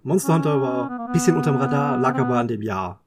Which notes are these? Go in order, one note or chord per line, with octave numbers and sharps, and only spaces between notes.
C#4
B3
A#3
B3
C4
B3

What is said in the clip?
Monster Hunter war bisschen unterm Radar, lag aber an dem Jahr.